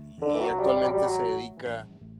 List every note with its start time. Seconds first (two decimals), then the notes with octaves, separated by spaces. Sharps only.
0.22 D3
0.35 E3
0.41 F#3
0.59 G3
0.77 G3
0.85 F#3
0.92 G3
1.04 F#3